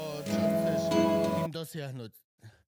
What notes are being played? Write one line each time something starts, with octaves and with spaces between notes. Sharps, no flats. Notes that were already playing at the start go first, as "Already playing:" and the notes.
Already playing: F#2 C#4
F#2 E3 G#3
F#2 E3 G#3 E4
C#4